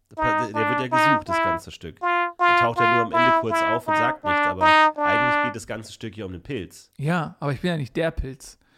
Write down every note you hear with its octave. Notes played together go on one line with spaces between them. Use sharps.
D#4
D4
D#4
E4
F4
F4
F4
E4
E4
D#4
D4
D#4
D4